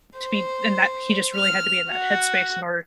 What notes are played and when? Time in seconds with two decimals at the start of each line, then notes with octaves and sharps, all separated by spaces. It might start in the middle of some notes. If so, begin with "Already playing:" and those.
0.19 C5
1.36 F6
1.90 F#4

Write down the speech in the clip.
to be and that he just really had to be in that headspace in order